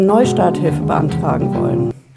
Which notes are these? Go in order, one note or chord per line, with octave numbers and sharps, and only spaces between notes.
G#3
B2
B2
D3
D#2
G#3
C3
E2
A#3
G3
A#2
A#2